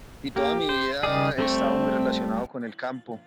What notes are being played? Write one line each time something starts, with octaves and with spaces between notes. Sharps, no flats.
A#3 G4
C5
C#3 G3 G#4 D5
G3 A3 C4 C#6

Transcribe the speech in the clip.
Y toda mi vida he estado muy relacionado con el campo.